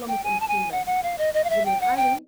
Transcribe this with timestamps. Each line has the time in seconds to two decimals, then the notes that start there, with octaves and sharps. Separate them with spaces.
0.08 G5
0.24 G#5
0.40 A5
0.48 G#5
0.72 F#5
0.86 F#5
1.03 F5
1.18 D#5
1.34 D#5
1.44 F5
1.50 E5
1.65 G5
1.81 F#5
1.97 G5